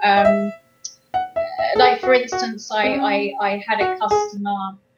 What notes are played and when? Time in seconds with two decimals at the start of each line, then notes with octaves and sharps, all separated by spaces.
0.17 D#5
0.25 E5
1.14 F#5
1.36 E5
1.59 E5
1.76 A4
1.81 G#4
2.03 F#4
2.32 F#4
2.84 C4
2.92 C#4
3.81 F#4
4.11 G#4